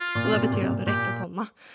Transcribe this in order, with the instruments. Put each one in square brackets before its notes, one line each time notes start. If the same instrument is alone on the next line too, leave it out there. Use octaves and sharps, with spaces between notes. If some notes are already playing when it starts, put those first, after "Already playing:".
Already playing: [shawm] F4
[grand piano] A#2
C3
A#2
C3
A#2
C3
A#2
[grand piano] A#2 [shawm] G4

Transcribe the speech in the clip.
Og da betyr det at hun rekker opp hånda.